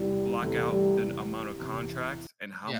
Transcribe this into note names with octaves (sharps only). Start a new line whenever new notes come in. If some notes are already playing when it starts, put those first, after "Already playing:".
Already playing: E2 C3 E3 G3
E2 C3 E3 A3
G3
E2 C3 E3
E2 C3 E3